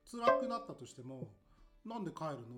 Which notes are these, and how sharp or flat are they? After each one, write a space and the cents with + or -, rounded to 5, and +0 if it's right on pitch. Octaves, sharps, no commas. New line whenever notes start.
C#4 +30 C5 +0 E5 +0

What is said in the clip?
辛くなったとしてもなんで帰るの？